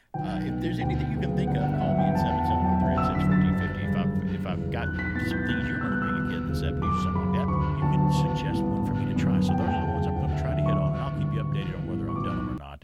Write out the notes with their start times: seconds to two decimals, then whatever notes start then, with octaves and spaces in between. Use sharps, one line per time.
0.14 B1 G5
0.48 B2 A3
0.81 D2 G5
1.14 C#3 F#3 B3
1.47 G1 F#5
1.64 F#5
1.74 E5
1.81 G2 F#3 B3 F#5
1.98 G5
2.14 E2 A5
2.31 F#5
2.48 B2 F#3 A5
2.65 G5
2.73 E5
2.81 F#1 F#5
2.98 E6
3.14 F#2 D3 F#3 B6
3.31 A6
3.48 G1
3.81 F#2 C#3 G3
4.14 F#1
4.48 E2 C#3
4.82 B1 F#6
4.99 B6
5.15 A2 F#3 B3 A6
5.31 G6
5.49 C#2 F#6
5.81 B2 G3 B3 E6
5.92 F#6
6.02 E6
6.15 E1
6.49 D2 C#3
6.82 F#2 D6
7.15 C#3 F#3 B5
7.48 D2 C#6
7.82 D3 F#3 B3 A5
8.16 A1
8.48 A2 G3 B3
8.82 G1
9.16 F#2 D3 F#3 B3
9.49 E2 G5
9.58 A5
9.68 G5
9.82 C#3 F#3 A3
10.16 D2 F#5
10.33 E5
10.49 D3 F#3 E5
10.66 C#6
10.83 A1
11.15 G2 D3 G3
11.50 A1
11.83 A2 G3 B3
12.09 C#6
12.16 B1 D6